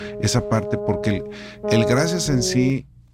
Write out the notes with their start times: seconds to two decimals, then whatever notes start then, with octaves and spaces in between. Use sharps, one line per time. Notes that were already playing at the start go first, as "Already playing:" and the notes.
Already playing: G#3
1.64 G#3
2.25 F#3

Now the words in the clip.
esa parte, porque el, el gracias en sí